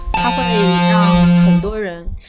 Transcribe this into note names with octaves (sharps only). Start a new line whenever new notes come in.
F3 A5